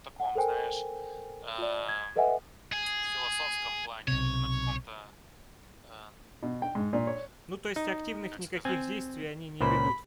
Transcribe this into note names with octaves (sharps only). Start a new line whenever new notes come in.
F#5
A4 A#4 C5 G5 G#5
F4 D5
G#6
A4 B4 D#5 E5 F#5 G#5
G#4
B1 C3 C#5
B2
G5
G#2
A#2
C#5
D#4
C4 G#5
C#2 A#2 C5 B5